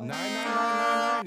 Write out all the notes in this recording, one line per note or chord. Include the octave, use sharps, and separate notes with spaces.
C4 D#4
A#3 D4